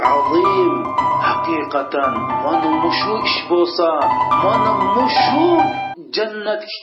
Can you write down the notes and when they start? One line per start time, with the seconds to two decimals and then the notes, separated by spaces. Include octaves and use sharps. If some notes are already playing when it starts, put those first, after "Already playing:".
0.05 B5
0.25 C6
0.44 D6
0.85 C6
0.98 B5
1.11 C6
1.24 D6
2.03 D6
2.16 C6
2.30 A5
2.53 G5
2.63 A5
2.72 B5
2.82 C6
3.01 D6
3.21 C6
4.01 A5
4.11 B5
4.21 B5
4.31 D6
4.40 C6
4.54 B5
4.66 C6
4.81 B5
4.99 A5
5.16 G5
5.19 F#5
5.59 G5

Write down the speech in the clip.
azim. Haqiqatan mana mushu ish bo'lsa mana mushu jannatga